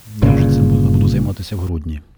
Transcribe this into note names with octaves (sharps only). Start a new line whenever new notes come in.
G1 A#2 C#3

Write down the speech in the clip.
я вже цим буду займатися в грудні.